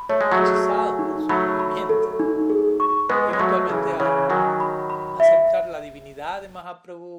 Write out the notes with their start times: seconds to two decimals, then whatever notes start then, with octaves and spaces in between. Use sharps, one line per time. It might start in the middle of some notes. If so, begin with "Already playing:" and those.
Already playing: B5
0.09 A3 C#5
0.21 G#3
0.32 F#3 A3
0.39 G#4
0.69 G#5
0.99 D#4
1.29 F#3 A3 B5
1.59 B5
1.89 A4
2.20 D#4
2.50 G#4
2.80 C#6
3.09 G#3 B3 B4
3.33 G#3
3.39 F#3 A3 C#6
3.69 C#3 E3 G#4
4.00 C#3 E3 C#5
4.30 D#3 F#3 G#5
4.60 B5
4.90 B5
5.20 E5